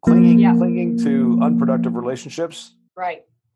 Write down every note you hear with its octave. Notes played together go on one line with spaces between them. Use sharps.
F3 A#3